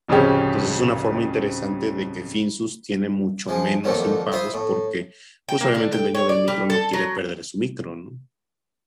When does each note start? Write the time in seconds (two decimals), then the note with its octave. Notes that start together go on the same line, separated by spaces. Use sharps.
0.08 D1 F2 C#3 C4 C#4 G4
3.48 F3 G#3
3.84 F2 A#2 D3 D#3 F3 F#3
4.32 E4 F4 C5 E5 D#6
4.54 A2
5.49 G5
5.61 A#3
5.75 D3
5.93 G5
6.15 C#5
6.29 D5
6.48 G3
6.70 A4
6.93 F#3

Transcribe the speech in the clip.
Entonces es una forma interesante de que Finsus tiene mucho menos impagos porque pues obviamente el dueño del micro no quiere perder su micro, ¿no?